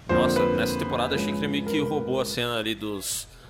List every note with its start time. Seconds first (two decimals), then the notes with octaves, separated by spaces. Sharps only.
0.09 F2 D3 F3 A#3 C5
0.36 B4
1.14 G#2 F3 G#3 C#4
1.66 A#4